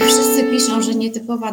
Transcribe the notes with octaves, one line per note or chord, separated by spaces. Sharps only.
B3 C#4 A4